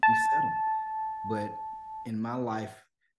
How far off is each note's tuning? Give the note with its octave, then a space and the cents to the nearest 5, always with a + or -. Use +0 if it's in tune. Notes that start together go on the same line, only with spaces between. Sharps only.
A5 -10